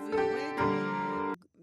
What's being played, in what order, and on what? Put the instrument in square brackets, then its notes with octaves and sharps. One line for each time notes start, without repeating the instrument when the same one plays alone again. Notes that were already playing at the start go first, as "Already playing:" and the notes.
Already playing: [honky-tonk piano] D3 G4
A4
G4
D3 G3 A#3 A#4